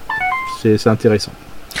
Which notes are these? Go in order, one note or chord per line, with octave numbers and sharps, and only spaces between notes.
A5
F#5
C6